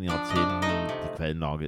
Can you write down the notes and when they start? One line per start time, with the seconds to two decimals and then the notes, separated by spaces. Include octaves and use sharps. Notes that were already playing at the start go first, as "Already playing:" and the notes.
0.08 F3 D4 D5
0.29 C3 D#5
0.35 D4 D5
0.49 F3
0.62 D#4 D#5
0.69 A3
0.89 C3